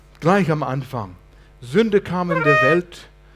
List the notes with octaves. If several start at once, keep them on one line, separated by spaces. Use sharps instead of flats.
C#5
C5
A#4
D#5